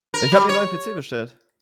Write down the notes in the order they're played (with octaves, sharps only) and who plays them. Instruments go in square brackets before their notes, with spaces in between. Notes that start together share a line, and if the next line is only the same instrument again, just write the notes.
[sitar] A#4
G3
C#5